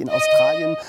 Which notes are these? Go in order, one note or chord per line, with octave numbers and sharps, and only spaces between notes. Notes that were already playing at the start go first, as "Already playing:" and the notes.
D#5